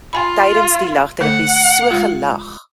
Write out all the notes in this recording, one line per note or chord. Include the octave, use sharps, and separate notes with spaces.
F4 G5 G#5 B5
D3 A3 A4 F#5
G#3 F4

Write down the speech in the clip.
tydens die lagterapie so gelag